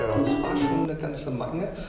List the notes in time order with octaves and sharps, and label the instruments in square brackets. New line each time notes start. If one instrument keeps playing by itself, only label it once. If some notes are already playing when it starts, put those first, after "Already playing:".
Already playing: [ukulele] C#5
E4
[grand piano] C#3
[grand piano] D3 [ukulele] G4
[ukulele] A#4
[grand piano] D3
[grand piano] C#3 [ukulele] A4